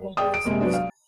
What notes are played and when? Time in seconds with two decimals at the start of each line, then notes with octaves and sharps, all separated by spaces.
0.17 G#4 D5 G5 D#6
0.34 D7
0.45 C3 G#3 A#3
0.61 F#3 B3 D4
0.73 F5